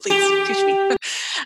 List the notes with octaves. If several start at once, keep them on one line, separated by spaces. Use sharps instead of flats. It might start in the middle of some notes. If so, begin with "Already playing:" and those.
G4